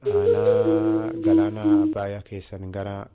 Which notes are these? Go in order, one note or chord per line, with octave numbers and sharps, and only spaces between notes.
G#4
A#4
B4
E4
E4
E4
D#4